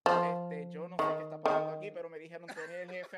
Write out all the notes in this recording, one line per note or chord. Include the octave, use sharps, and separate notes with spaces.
F3
D#3
D#3